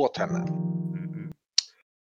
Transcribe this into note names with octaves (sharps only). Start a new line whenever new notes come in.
F3
G3
F3
A#3
D#3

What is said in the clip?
åt henne. Mm, mm.